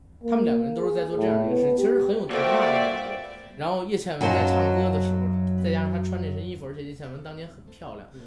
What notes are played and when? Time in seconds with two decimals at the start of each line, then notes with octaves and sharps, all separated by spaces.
0.24 A#3
0.76 G#4
1.16 A2
1.50 B3
1.78 G4
2.31 A#2 F#4 A4 C5 D5 E5 G5
4.21 F#2 F#3 D#4 C5 F5 A5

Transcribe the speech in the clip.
他们两个人都是在做这样一个事情，其实很有童话的感觉。然后叶倩文在唱歌的时候，再加上她穿这身衣服，而且叶倩文当年很漂亮，